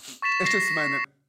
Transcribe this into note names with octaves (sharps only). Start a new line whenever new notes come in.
C#6 A6 B6 E7
A#6 C7